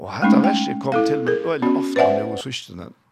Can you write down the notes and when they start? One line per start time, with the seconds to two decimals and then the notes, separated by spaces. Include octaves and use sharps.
0.22 G#3 A3 C#4 D#4
0.44 G5
0.92 E4 A4 F5
1.27 G#4 A#4
1.62 B3 C#4 F#4
1.96 B4 C5 D5 E5 F#5 G#5